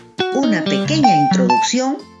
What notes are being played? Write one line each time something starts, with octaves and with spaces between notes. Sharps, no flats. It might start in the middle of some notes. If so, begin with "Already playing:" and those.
F#4
D#4
G3
C#2
G5
F#3
A5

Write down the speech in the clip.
una pequeña introducción